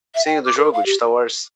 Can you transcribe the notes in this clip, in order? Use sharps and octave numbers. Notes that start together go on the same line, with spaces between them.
E5
G5
D6
A#4
F5
G4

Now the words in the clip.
Sim, do jogo, de Star Wars.